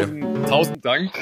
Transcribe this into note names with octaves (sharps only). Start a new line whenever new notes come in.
F#3 A3 D4 G4
C#3
D3